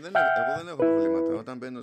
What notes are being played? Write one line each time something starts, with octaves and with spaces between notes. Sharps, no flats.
E5 F#5 G5 F6 G6
E4 B4